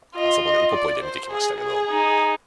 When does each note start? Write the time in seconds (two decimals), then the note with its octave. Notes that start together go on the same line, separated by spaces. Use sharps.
0.15 F4 D#5
0.44 D#5
0.73 D5
1.02 C5
1.30 G#4
1.59 G#4
1.89 D#4